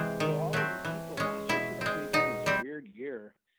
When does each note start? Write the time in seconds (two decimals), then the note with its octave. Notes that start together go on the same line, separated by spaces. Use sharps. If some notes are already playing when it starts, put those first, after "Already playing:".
Already playing: C3 E3 G#3 C4
0.20 D#3
0.53 F#3 A3 C4
0.85 E3
1.17 G#3 C#4
1.49 B2 E4
1.81 G#3 C4
2.13 B2 D#4
2.46 G3 C4